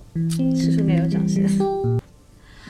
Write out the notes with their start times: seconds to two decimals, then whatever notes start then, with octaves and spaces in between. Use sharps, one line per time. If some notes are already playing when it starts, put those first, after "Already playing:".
0.16 E3
0.39 C4
0.63 E3
0.88 E3
1.12 G3
1.36 G3
1.60 G4
1.84 A#2